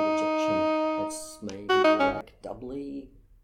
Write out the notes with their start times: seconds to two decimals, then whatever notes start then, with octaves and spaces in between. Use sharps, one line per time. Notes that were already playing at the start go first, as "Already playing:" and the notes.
Already playing: D#4
1.70 F#4
1.84 D#4
2.00 C#4